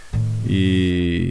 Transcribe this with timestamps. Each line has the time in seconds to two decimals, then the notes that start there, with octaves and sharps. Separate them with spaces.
0.13 A2 D#3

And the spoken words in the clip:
E.